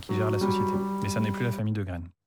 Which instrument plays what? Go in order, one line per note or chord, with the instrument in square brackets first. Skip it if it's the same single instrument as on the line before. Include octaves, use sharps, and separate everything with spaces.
[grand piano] F#3
G3
G3